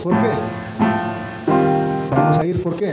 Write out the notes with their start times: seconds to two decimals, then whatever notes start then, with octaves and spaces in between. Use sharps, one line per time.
0.11 A2 F3 A3
0.79 A2 F3 A3
1.48 D#3 G3 C4 F4
2.16 D#3 A#3 D4 F4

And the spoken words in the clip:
¿Por qué? Vamos a ir, ¿por qué?